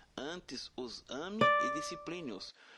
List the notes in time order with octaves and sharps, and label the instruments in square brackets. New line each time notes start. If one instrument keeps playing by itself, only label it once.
[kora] D5